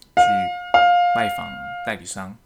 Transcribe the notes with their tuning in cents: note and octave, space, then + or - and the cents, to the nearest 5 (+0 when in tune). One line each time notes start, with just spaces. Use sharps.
F5 +30
F5 +15